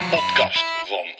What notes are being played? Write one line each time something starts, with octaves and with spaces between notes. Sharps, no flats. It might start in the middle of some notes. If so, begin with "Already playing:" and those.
F3 F#3
F#2 B5
E4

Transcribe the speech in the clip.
podcast van